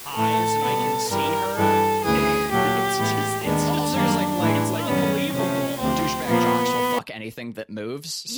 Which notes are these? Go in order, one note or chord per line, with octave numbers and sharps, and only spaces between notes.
A2 E3 A3 A4
B2 G3 B3
G2 E3 G3 A#4
G2 E3 G3 A4
D2 C#3 E3 G#4
A#2 F#3 A3 G4
A2 E3 G#3 B3
D#2 D#3 G#3 B3 D4
F#2 D#3 G3 A#3
A2 E3 G#3
F#2 D#3 G3 B3 C#4
C3 F3 A3 C#4
D2 C3 F3 C4
A#2 F3 A#3 B3